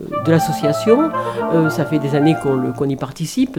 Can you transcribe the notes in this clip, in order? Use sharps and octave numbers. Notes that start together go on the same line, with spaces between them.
A2 D5
E5
F3 A3 G5
G5
A2 E5
E5
F3 A3 D5
E5
A#2 C5
A#4
A3 D4 A#4
D5
A#2 F5
A3 D4
A#2 F5
G5
F5
A3 D4
A#2